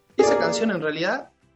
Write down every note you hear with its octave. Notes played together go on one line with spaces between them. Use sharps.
A#3 G#4 D5